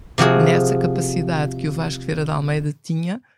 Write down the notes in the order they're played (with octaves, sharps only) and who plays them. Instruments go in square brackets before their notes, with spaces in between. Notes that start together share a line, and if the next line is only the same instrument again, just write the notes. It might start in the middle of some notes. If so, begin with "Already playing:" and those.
[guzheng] C3 F3 F#4 G#4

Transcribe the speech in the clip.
nessa capacidade que o Vasco Vieira da Almeida tinha